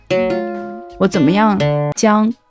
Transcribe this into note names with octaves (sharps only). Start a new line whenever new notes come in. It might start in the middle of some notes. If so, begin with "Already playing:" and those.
F#3
F4
D4
D3